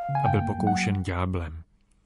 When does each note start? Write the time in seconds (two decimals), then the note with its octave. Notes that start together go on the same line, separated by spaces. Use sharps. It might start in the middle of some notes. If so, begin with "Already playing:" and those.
Already playing: F5
0.09 C#3
0.15 G#5
0.25 F#2 G5
0.41 A#3
0.59 F#3
0.67 F#5